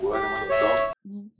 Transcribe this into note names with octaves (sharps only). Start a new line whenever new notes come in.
G4
C#5 E5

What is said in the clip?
vůle nebo něco. Mm.